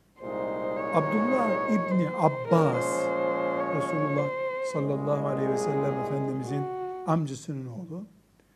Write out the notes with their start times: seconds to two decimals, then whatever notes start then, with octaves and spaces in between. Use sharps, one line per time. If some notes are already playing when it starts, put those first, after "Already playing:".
0.20 C2 A#2 G#3 D#4 C5
0.76 C#5
1.91 C5
2.47 A#2 F3 G#3 C#4 A#4
2.76 C5
3.60 C#5
4.18 C5
4.74 C2 A#2 G#3
5.31 G#4
6.45 F#4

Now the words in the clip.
Abdullah İbni Abbas, Resulullah sallallahu aleyhi ve sellem Efendimizin amcasının oğlu